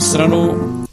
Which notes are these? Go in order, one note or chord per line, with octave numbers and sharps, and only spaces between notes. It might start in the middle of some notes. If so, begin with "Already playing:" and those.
Already playing: G2 F4
F3 A3
G2
F3 A3
B2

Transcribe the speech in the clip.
stranu,